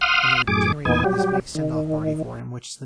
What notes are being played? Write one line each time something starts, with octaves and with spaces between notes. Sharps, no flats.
F5 F#5 C6 D#6 F6
F#2 A2 G#4 D6
E2 A#2 B3 D#4 G#5
F#3 G3 G4
D#3